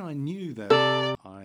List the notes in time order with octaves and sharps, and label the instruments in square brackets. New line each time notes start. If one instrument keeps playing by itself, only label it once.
[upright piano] C3 [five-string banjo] A4 [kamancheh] D5